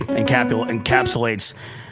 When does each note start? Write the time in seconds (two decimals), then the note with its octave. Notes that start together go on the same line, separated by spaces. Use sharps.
0.08 C#4
0.26 B3
0.91 F#4